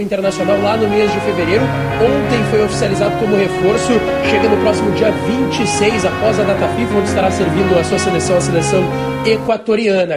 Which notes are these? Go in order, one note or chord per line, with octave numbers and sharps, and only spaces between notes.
D#3 F#4
G#2
G#1
G#1
G#1 G#4
G#1
G#2 C5
G#1
C#3 A#4
C#3
C#2 G#4
G#3
C#3 F#4
C#2
C#2 F#4
C#2
D#3 F4
C#4
D#3 F#4
F#3
D#2
C#4
D#2
C#4
F#2 G#4
C4
F#3 A#4
D#3
D#3 A#4
F#2
C4
D#3
G#1 G#4
F#2
G#1 F#4
F#2
C#3
F#2
F#2 F4
F#2
G#3
F2
G#3 F4
D#3
F2 F#4
F2
G#3 F#4
G#3
C#2 F#4
C#3
C#2 G#4
C4
C4 A#4
C4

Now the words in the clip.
o Internacional lá no mês de fevereiro. Ontem foi oficializado como reforço, chega no próximo dia 26, após a data FIFA, onde estará servindo a sua seleção, a seleção equatoriana.